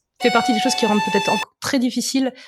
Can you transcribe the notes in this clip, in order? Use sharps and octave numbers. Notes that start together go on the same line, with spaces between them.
F#5
A5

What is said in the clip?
fait partie des choses qui rendent peut-être encore très difficile